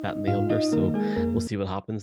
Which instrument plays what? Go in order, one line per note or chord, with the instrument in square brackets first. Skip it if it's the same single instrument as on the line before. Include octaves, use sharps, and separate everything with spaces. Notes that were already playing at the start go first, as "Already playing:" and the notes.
Already playing: [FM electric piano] D#4 D#5
G#2 F4 F5
D#4 D#5
D#3 A#3 A#4
G#3 G#4
F2 A#3 A#4